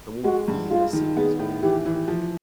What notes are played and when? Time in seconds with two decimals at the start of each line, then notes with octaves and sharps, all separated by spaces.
0.24 G#3 F#4
0.48 G2
0.70 G#3 F4
0.93 D#3
1.17 B3 G#4
1.39 A2
1.62 E3 G4
1.85 E3
2.08 F3